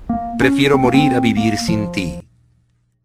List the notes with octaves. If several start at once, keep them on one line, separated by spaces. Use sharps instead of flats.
A#3
C#4
C4
A#3
C4
A#3
F3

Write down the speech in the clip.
Prefiero morir a vivir sin ti.